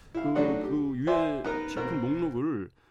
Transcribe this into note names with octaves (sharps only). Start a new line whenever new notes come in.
E4 F5
F#3 A3 D4 D#4 F#4 F#5
G4
C5 D5 E5 G#5 C6
B3 D#4 A#4
B2 C4 A#4 C5